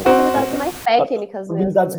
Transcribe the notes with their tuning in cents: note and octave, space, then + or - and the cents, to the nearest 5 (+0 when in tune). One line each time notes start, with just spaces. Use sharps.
C4 +0 F#4 +10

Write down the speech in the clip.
São habilidades é, mais técnicas, mesmo, Habilidades né?